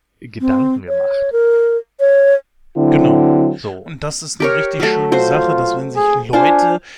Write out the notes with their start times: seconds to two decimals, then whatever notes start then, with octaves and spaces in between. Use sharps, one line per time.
0.41 C4
0.88 C#5
1.32 A#4
2.00 C#5
2.77 D3 F#3 C4 E4
4.40 G4 A#4 C#5
4.80 F#3 A3
5.12 F4 F#4 C5
5.96 G#4
6.33 D4 F4 C5 G#5